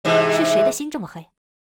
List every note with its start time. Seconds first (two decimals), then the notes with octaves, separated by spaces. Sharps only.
0.05 G#2 C3 E3